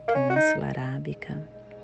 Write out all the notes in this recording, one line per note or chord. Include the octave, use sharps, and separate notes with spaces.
A#3
C#4
F#4
D#4